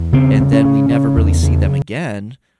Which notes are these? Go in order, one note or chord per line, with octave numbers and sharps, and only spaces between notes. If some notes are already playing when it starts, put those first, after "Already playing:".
Already playing: E2
C#3 C4
C#3
C#4
C#3
C#3
E2
C#3